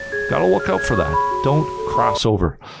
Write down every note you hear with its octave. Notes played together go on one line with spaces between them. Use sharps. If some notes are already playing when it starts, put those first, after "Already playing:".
Already playing: C#5 A6
G#4 G#6
C#5
G#4 F6
G#6
C#5
C#6
G#4
B5
F#4
F#4
A4
B5
D5 A5